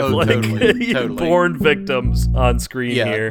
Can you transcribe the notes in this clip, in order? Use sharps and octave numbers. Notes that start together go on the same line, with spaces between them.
G#2
A2
B3
G3
A#1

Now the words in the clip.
Oh, like totally, totally. born victims on screen Yeah, here.